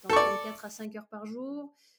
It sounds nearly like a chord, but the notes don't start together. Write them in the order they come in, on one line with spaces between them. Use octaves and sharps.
A4 C#6 D5